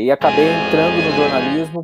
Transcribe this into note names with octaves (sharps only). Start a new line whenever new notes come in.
A1 F2 G#3 C4 F4 G#5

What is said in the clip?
e acabei entrando no jornalismo